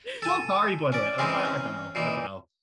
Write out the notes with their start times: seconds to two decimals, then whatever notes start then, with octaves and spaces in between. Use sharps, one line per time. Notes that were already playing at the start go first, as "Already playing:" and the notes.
0.22 A4 G#5
0.92 C#4 D5
1.18 E3 G#3 C4 C#4 D#4
1.45 C#4
1.95 A#2 E3 D#4